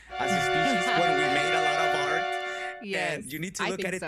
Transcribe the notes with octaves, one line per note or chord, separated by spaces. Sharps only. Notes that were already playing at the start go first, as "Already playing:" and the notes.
F#4 D5 F5 F#5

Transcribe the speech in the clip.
as a species when we made a lot of art. Yes, and you need to look at it so.